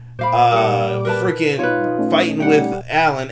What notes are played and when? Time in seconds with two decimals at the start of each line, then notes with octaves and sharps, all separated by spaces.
0.19 A#2 C5 F5 B5 D6
0.52 G3 A#4 F#5
1.05 A#4 B4 A5
1.59 D#4 F4 B4 C#5
1.99 A3 C#4 D#4
2.40 G3 F#5 G5